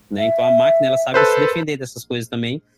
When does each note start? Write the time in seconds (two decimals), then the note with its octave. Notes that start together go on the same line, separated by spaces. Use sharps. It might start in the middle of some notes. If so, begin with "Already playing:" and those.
0.18 E5
1.14 A4 B4 C5
1.38 A#4